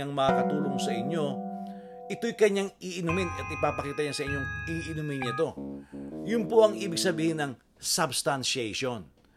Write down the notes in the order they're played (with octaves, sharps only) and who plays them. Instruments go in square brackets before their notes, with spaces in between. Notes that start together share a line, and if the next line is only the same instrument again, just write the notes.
[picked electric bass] F#3 [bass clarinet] G3 [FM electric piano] B4 F5 F#5
[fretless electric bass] E1 F#2 [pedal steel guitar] G#4 G5 C6 [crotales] D#7 E7
[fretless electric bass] D#2 G#2 D3 [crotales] G#6 E7
[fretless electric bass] C3 B3 [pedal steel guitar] G5 D#6
[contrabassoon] C#2
C#2
D#2
A2